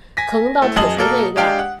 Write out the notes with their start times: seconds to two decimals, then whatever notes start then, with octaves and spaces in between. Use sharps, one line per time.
0.17 G#5 A#6 B6
0.62 A3 E4
0.76 F#2 G#4 D#5 A5 D#6 F#7
0.97 B2 A#3 A4 A#4
1.36 G#3 D4 G4 F5 G5
1.59 F#5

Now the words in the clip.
可能到铁锤那一代，